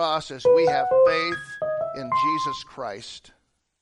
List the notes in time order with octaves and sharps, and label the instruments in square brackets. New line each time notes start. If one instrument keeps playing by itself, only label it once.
[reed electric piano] B4
F#5
C5
D#6
G#6
D#5
E5
C6